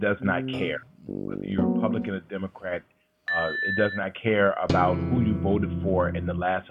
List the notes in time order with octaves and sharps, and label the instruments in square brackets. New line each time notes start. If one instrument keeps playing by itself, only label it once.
[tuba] C3
G1
[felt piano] F#3 B3 [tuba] A#3
[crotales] A6
[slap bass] F2 C#3 E3